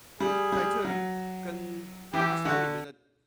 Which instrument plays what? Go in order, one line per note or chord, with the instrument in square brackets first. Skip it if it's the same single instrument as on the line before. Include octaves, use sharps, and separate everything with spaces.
[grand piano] G3 [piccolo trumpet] G#4
[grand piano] G3
F#3
[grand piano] E3 [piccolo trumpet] G4
[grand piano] D3 [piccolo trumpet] F#4